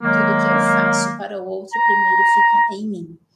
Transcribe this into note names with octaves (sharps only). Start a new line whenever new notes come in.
D#3 F#3 G#3 A#3
A#5